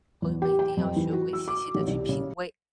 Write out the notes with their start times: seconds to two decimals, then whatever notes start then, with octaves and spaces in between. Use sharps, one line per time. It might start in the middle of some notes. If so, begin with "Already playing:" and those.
0.22 E2
0.42 G4
0.59 G5
0.77 F2
0.96 E3
1.13 F#4
1.33 E6
1.48 D6
1.75 A1
1.87 C2
2.09 C#3